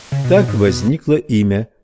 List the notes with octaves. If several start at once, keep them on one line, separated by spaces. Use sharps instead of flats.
C#3
B2
B2
G#2
B2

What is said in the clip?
Так возникло имя